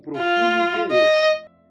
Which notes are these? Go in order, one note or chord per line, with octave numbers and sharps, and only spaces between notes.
F4
D#5